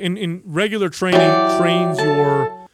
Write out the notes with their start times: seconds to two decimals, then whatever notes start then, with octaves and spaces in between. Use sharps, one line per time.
1.12 E3 F#3 E4 G4 D5
1.98 A4 A5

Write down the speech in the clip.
And in regular training trains your